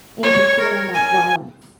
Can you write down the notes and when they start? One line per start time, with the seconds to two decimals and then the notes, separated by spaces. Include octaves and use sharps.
0.23 C#5
0.60 A#4
0.94 G#5